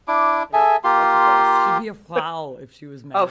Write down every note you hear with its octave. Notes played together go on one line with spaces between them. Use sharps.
D4 E4 D6
G#4 A4 E5 G#5
A#3 F4 G4 C6